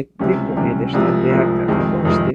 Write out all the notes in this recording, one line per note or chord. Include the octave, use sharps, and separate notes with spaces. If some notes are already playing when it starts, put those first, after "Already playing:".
C#2 C3 G3 C#4
C#2 C3 G3 C#4
C2 C3 F3 G#3
C2 C3 F3 G#3
F2 C3 D#3 G#3
F2 C3 D#3 G#3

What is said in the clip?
decorrer desta década, vamos ter